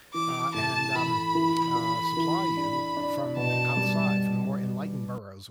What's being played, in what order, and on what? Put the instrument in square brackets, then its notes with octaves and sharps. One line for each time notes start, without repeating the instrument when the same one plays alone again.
[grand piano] E3 [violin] D6
[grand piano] A2 [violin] A5
[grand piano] E3 [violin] B5
[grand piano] E3
E3
E3
D4
D4
[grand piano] B2 [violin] A5
[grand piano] G3